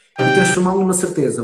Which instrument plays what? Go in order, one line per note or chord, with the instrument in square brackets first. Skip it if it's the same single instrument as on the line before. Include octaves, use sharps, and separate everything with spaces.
[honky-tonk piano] C3 D#3 G3 C4 G4 [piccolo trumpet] G5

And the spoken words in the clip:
E transformá-la numa certeza.